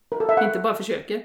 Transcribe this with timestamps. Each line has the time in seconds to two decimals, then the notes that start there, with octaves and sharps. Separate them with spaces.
0.12 A#4
0.20 A4
0.29 E5
0.37 F#5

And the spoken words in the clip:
Inte bara försöker.